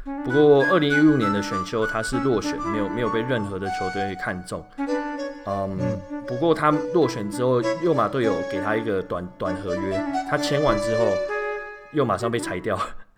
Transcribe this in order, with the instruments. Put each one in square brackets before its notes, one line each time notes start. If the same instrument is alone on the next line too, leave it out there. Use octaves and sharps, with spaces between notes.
[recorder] C#4
D4
[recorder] E4 [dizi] F#6
[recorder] D4 [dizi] G#6
[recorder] C#4 [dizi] F#6
[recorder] D4 [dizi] E6
[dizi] D6
F#6
F#6
[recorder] C#4 [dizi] E6
[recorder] D4
[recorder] E4 [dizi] D6
[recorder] D4
[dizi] C#6
A5
F#5
[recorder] C#4
[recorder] D4 [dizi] B4
[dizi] C#5
D5
[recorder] D4 [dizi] C#5
[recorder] D4
[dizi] C#5
[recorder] D4 [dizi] B4
[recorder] E4
D4
[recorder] E4 [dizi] C#5
[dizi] D5
[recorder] C#4 [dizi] C#5
[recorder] D4
[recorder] D4 [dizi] C#5
[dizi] D5
[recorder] E4
[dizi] E5
[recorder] D4
C#4
[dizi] F#5
[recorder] D4 [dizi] D5
[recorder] E4
F#4
G#4
F#4
D4
E4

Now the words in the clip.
不过二零一五年的选秀他是落选，没有没有被任何的球队看中。嗯，嗯，不过他落选之后，六马队友给他一个短短合约，他签完之后又马上被裁掉，